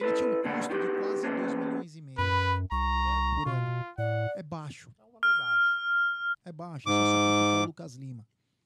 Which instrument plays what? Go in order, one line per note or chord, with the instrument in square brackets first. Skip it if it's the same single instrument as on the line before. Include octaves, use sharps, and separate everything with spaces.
[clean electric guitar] E4 A4 B4
B2 D3 A#3 D5 F#5 B5
B3 D#4 F#4 G4
A#3 B3 C#4 F#4 G#4 C5
[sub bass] F#2 [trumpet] B4 [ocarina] B5
[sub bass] C2 [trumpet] A#5 [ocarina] C#6
[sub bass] B2 [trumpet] F4
[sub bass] A2 [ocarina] D5 [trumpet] F#5
[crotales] F6
[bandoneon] G#2 D6